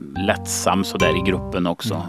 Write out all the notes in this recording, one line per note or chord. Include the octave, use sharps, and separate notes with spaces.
F#2 A#3 G5
C2 F#2 A#2 G3 G4 C6 D7